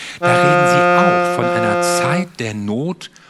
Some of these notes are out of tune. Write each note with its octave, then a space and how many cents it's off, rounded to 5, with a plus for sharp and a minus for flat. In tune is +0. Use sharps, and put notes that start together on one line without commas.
F3 +20
F3 +5